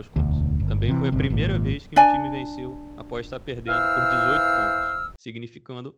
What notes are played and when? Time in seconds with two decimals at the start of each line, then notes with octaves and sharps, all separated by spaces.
0.16 E1 D2
0.60 G1
0.88 C3 E3
1.12 G1 C3
1.30 G#1 A#2
1.96 D4 D5 G#5
3.68 E3 C5 F5 E6 F6